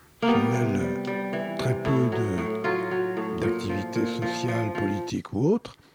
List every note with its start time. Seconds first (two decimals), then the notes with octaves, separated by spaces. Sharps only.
0.22 A#3
0.28 G3 B3
0.54 C3
0.80 G3
1.07 G3
1.33 E3
1.59 C3
1.85 A2 E4
2.12 F#3
2.38 A2
2.64 F#3 F4
2.91 F#3
3.17 A2
3.43 A#2
3.69 F3
3.95 A#2
4.22 F3
4.48 F3
4.75 F3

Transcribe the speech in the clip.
se mêlent très peu de d'activités sociales, politiques ou autres,